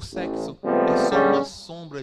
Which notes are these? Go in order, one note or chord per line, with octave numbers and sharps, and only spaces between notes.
A1
C#2 F3 G3 A3 B3 C4
A#2 D3 G3 G#3 C#4 G#4